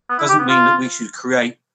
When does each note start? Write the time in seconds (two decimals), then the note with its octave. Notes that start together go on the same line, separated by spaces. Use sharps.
0.09 B3
0.19 E4
0.29 G4
0.39 B3
0.48 F4